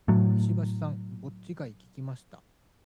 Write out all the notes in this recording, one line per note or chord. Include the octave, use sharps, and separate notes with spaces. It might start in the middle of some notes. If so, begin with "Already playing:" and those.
A2 F#3